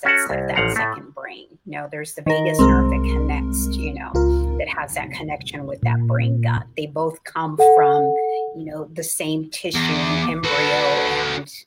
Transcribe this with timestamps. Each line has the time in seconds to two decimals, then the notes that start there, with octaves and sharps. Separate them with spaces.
0.05 C#4 F#4 A4 F#5
0.30 C2
0.55 A1 F3 F5 F#5 A#5
0.76 A2 A3
2.26 D#3 A#4
2.59 C2 G#3 C4 A#4
4.14 C#2 F4 A#4
5.83 A#2
7.59 A4 F#5
9.75 E2 D6
10.44 F#4 A4 B4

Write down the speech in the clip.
that se- that second brain. You know, there's the vagus nerve that connects, you know, that has that connection with that brain gut. They both come from, you know, the same tissue and embryo, and